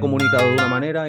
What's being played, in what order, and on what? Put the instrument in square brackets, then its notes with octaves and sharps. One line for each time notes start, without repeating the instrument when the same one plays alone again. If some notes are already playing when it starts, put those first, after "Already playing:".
Already playing: [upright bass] G#2
[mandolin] F5
G#4
F4